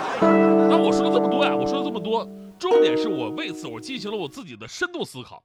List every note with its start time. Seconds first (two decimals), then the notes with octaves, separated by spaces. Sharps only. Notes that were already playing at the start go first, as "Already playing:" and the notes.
0.22 D3 G3 E4 A4 E5
2.71 D#4 F#4 A#4